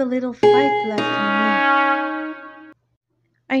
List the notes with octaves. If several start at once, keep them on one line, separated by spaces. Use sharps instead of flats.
G#4
C#4 D#4